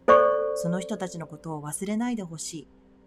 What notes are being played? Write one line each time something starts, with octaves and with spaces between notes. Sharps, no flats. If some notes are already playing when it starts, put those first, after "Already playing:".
A4 C5 D5 C#6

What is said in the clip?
その人たちのことを忘れないでほしい、